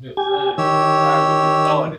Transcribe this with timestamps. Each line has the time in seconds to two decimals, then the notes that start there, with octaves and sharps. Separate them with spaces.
0.17 G4 G#5
0.58 D#3 G4 C#5 E6